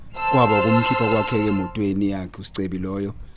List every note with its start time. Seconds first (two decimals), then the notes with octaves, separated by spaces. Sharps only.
0.17 C5 A5 C6 E6 F6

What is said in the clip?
Kwaba kumkhipha kwakheke emotweni yakhe usicebi loyo